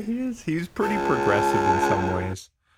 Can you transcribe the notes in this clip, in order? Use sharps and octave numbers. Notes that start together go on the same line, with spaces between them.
C#2 A5